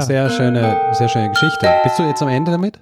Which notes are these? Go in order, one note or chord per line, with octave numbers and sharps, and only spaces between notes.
B3 A#4 F#6
A4 A#4 G5
F6 G7
F#4 D#5 G5 A5 E6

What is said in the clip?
sehr, schöne, sehr schöne Geschichte. Bist du jetzt am Ende damit?